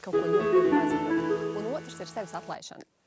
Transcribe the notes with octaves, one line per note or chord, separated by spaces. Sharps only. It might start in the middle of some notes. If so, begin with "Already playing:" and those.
E3 G#4
G#4
A3
F#4
E3
D4
D4 A4
E4
E3
G#4